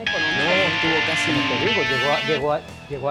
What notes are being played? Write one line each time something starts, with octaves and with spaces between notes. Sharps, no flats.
F#2 G#5
D4 F4
A3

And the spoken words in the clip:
económicamente. No, estuvo casi. Como te digo, llegó, llegó, llegó